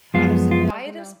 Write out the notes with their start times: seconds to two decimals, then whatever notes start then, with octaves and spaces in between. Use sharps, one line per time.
0.14 F#2 F3 G#3 B3 F4
0.51 F4